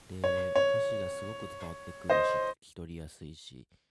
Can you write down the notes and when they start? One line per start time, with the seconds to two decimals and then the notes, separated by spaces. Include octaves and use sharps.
0.24 C#5
0.56 C#5
2.10 C5 D#5